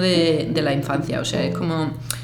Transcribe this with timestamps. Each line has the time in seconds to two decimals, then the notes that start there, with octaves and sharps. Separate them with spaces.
0.14 E3 E4
0.54 E3 F4
0.94 E3
1.34 F2